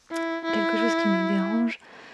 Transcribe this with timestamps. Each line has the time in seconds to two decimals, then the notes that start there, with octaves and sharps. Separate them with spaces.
0.11 E4
0.45 E4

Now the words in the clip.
quelque chose qui nous dérange